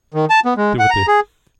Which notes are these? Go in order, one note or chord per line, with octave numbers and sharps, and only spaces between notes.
D#3
A5
B3
G#3
F#5
A#5
G#4